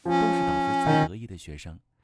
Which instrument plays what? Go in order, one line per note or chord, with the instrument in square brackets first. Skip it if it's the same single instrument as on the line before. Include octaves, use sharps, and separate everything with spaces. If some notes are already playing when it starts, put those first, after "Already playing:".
[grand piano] F3 [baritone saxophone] C#4
[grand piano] D#3